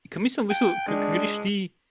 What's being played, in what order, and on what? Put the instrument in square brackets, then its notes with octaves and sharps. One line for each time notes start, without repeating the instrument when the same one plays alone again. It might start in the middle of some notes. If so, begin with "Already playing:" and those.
[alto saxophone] G5
[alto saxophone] G#3 [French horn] D4